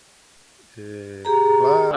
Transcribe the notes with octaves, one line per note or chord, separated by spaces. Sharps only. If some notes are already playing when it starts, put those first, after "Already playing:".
G4 G#4 A#5